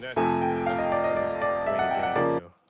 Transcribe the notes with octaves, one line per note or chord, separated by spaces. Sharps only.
F2 C3 F3 A3 G#5
G5
F5
D#5
D5
D#5
D5
D5
E5
F#5
G5
F#5
C#3 F3 A#3 D5